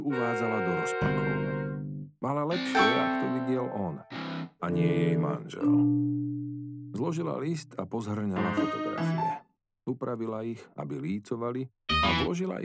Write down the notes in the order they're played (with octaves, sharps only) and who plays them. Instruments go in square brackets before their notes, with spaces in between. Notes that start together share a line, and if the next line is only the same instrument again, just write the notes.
[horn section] F#4 A#4 C5
[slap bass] G1 C3
[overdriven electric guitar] C4 D5
[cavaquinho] A4 E5 C#6 [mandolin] G5
[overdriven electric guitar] C3 E3
[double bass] D3 E3
[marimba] B2 D4
[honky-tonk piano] G#2
D#4
E3
A5
[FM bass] D#2 [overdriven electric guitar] D#5
[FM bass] E2 [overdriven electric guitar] E3